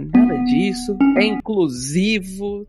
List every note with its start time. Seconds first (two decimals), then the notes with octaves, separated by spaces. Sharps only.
0.15 B3
1.01 C#4
1.16 B3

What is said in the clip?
nada disso. É inclusivo,